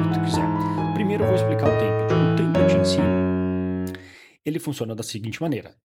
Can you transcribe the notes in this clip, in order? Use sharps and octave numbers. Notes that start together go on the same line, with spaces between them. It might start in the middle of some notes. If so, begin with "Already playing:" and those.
Already playing: G#2 E3
F#5
G#2 A5
B5
E3 G#5
A2 C#5
A2 D#5
E3
F#2 C#5
F#2